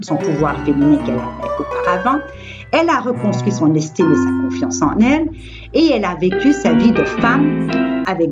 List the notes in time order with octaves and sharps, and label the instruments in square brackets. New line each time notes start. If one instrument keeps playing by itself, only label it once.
[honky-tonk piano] F#3
G3
D3
D#4
A#2
B5
D5
C#6
B4
C#5
G6
[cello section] B2
[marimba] F#2 C4 F4
[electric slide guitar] G4
A#3 F#4 B4
F#4 G4 A4 D#5
E3 G#3 A3 C4 F#4
C4 E4 F4 A#4 E5